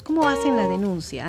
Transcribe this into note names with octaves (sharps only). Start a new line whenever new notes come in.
C#4 A#4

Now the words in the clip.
¿Cómo hacen la denuncia?